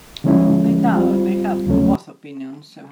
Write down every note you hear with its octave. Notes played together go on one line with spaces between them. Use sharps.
D3 F3 G#3 C#4 E4
G3 C4 F4
D#2 C#3 F#3 A3 C#4